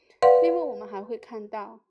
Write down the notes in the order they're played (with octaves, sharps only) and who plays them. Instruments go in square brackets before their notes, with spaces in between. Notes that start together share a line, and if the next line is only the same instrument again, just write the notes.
[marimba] B4 D5 F5 F#5 C6